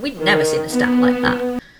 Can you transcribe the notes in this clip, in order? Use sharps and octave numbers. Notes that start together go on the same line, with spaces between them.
D#3
B3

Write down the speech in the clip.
we'd never seen a stat like that